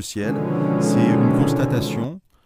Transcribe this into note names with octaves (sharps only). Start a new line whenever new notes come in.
B2 D3 D#3 F3 G#3 C#4